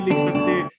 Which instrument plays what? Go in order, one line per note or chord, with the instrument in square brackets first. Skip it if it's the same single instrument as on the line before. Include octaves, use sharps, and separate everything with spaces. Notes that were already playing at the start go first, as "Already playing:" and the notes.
Already playing: [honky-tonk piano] D2 G3 B3
[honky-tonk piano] D3 [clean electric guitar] D4
[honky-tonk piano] D2 [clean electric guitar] D4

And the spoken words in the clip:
लिख सकते।